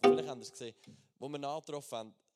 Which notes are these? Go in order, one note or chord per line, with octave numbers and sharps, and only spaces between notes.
B3 F4 G4